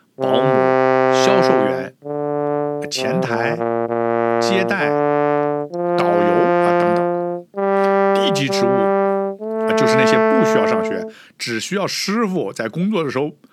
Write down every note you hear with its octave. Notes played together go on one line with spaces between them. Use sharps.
C3
D3
C3
A#2
A#2
A#2
D3
F3
G3
G3
A3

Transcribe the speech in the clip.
保姆、销售员、前台、接待、导游啊等等。地级职务啊，就是那些不需要上学，只需要师傅在工作的时候